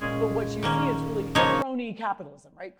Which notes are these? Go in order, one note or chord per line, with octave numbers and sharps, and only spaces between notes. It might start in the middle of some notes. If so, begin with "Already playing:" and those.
Already playing: A#2 G#3 C#4 G#4
D#3 A#3 C#4
C#3 F3 A#3 D#4 C#5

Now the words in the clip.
But what you see is really crony capitalism, right?